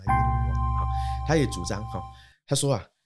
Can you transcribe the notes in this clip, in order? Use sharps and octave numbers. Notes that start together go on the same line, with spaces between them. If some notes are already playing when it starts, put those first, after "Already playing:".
C2 A#2 G5 C6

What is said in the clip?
还是耶鲁？我忘了哈。他也主张哈，他说啊，